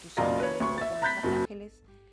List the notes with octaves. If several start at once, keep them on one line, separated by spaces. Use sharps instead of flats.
F#1 B1 F4 D5 D#5 A#5
B4 C#5
D2 C#6
E5 A6
A#5 B5 F#6 G6 A6 B6
F#1 F#3